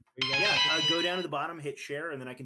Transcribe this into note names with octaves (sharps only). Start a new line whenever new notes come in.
C6
G#5
C5
B5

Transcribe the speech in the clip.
you guys Yeah, uh, go down to the bottom, hit share, and then I can